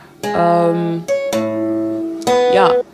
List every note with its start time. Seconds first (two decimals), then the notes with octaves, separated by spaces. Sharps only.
0.23 G#3
1.08 C#5
1.33 A2
2.27 B3